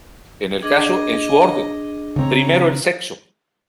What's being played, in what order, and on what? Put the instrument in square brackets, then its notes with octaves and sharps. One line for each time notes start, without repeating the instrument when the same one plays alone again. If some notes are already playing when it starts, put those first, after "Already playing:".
[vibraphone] D4 G#4 [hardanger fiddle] D#5
[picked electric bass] C#3 C4 [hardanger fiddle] C#5 A#5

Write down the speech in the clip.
En el caso, en su orden. Primero, el sexo.